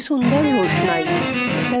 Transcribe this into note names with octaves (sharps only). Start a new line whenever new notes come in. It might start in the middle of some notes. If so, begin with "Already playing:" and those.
G2 D#3 G#3
G#4
G2 D#3 G#3 G4
F4
F#4
F#2 D#3 G3 F4
B3
C4
B3
F#2 D#3 G3 C4
B3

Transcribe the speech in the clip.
सुंदर रोषणाई. त्या